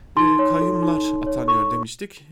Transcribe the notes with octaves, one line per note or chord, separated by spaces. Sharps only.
D#4 C6
C#5
A4
D#4
D#4
C#5
A4 C#6